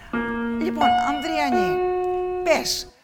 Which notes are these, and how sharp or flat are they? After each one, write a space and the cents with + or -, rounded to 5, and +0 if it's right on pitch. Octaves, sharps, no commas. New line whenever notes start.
A#3 +0
F#5 -40
F#4 -30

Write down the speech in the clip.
Λοιπόν, Ανδριανή, πες,